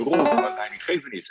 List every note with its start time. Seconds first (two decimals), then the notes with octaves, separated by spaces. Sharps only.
0.13 F#3
0.19 C#3
0.25 D4
0.32 A#3
0.38 F#4